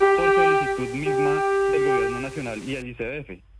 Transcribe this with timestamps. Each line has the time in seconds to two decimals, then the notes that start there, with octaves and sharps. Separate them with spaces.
0.01 G4
1.06 G4